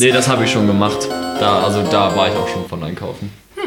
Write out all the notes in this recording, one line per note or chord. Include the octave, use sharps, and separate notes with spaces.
F2 F5
C3 F3
D#2
C#3 F3
F2 F#5
F#5
C#3 F#3 A#3 F5
D#5
G#2 F#5
F5
D#3 A#3 C#5
G#2 C5
F3 A#3 A#4